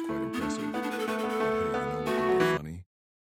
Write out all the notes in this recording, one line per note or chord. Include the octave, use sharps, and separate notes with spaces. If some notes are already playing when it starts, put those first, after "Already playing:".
Already playing: E4
A3
B3
A3 D4
D4
B3 E4
D4
B4
A4
A3 B4
A4
B3
A4
A3
B3
A3 F#4
A3
F#3
E3